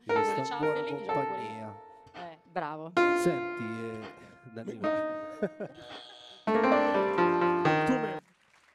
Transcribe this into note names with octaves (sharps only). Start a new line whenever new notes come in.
A#4
A4
A#4
A4
F4
D#4
A3
A#3
C4
D4
G3
F3
F3
D#3